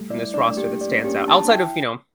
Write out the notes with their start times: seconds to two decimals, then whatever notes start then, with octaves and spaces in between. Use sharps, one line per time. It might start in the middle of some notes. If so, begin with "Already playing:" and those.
Already playing: G3 A3
0.10 E4 D5
0.34 D4 D5
0.48 A3
0.57 A#3 G4
0.81 D5
0.89 C#4
0.98 A#3
1.04 C#4 G4
1.20 D4
1.28 A5
1.51 E4 G5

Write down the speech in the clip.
from this roster that stands out outside of you know